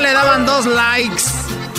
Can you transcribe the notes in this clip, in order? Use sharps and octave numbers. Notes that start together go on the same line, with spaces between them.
D#6
C#5
D5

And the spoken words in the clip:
le daban dos likes.